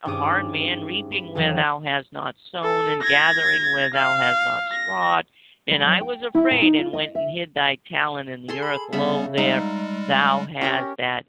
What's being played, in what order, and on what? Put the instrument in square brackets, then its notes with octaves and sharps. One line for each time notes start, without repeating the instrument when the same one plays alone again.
[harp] G#1 G2 C#4 D6 D#6
B5
F2 D#3 E3 F#3
[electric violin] A4
G#6 A#6
F5
A#6
[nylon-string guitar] G3
F#3
G5
E4
A#2
D#4
F4
D#5
E5
[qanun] G#4 A4 C6
[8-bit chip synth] B5
[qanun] C#3 E5 B5 [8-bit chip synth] G3 B3
[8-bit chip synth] G3 G#3 [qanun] D#4 E5 F5
[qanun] C#4 G4 A#4